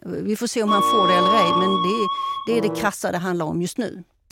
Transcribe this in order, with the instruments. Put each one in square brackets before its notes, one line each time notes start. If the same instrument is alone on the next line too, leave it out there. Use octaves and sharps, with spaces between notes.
[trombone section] A#2 D4 [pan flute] C#6
[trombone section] A#2 E3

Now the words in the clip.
Vi får se om han får det eller ej men det, det är det krassa det handlar om just nu.